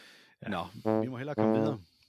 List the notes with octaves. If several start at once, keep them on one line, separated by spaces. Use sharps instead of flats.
A2
A2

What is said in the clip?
ja. Nå, vi må hellere komme videre.